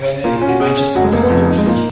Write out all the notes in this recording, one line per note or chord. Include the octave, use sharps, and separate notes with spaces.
A#2 A#3
F4
C#4
F#4
C#4 G#4
C#4
F1 F#4
G#3
F1 A#3
B3
F2
D#4
G#3
A#2 A#3